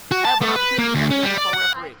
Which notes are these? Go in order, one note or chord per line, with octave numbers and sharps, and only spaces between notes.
F#4
A5
A3
B4
A#3
D2
C#4
G3
D5
F#5